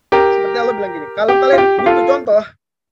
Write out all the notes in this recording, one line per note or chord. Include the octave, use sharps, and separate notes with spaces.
G4 A#4
G4
F4
G4
G4
F4 A4